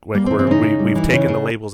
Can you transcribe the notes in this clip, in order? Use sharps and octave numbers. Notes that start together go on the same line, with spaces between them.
G3 A#3
C4
E3
C4
C#3 D#4
C#3
G3
E3
C#3
C#3